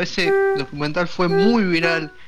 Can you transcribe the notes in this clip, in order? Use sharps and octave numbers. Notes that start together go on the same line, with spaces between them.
G4
G4
F#4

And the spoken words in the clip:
Ese documental fue muy viral